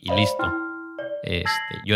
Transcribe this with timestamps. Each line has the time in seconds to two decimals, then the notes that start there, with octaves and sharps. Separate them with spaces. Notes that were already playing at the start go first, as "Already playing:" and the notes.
0.08 C5 D5 D#5 F5 B5
0.39 E4 G5 C6 F6
0.99 D5
1.45 A5 E6 G#6 A#6 C7 F#7